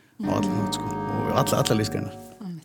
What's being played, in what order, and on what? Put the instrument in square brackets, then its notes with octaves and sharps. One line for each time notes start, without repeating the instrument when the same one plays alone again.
[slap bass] G#1 D4 [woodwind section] F#3 A#3 [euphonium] G#3 [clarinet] D#4